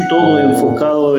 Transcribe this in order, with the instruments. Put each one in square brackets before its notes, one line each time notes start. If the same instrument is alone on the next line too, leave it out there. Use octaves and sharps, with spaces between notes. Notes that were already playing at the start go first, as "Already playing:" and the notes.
Already playing: [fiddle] F#5
[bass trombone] G#2
A#2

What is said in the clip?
todo enfocado